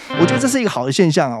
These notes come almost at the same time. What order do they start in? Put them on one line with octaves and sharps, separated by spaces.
C4 D3 G3 A#2